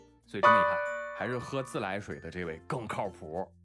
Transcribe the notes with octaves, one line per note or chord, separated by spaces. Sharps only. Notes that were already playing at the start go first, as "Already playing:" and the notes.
D5 B5 C#6 D#6 F#6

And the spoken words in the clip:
所以这么一看，还是喝自来水的这位更靠谱，